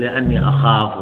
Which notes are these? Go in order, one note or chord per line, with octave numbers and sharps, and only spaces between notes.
B1 D3 F3 F#3
C#3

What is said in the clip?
لأني أخاف